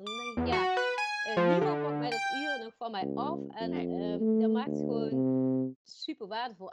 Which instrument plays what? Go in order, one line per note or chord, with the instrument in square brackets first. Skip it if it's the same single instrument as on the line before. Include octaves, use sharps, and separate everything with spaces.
[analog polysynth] D6
E2
F#4
B4
G#5
F3
D3
G5
[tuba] C#2
F2
A3
D2
C3